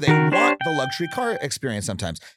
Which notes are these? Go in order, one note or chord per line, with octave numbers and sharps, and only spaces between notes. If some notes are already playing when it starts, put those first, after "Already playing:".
D#3 F#4 A#4
D4 G4 C5 C#5
G5